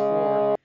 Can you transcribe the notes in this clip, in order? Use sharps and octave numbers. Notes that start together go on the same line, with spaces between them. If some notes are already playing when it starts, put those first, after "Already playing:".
Already playing: C#3 G#3